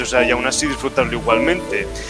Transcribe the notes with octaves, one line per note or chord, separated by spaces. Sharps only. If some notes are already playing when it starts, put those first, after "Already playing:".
A#3 E4 D5 D#5 G#5 A5
A#5 D6
D#3 F#3 C6 F#6
B3 D#4 E4 C#5 D5 B5
G4 B4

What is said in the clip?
O sea, y aún así disfrutarlo igualmente.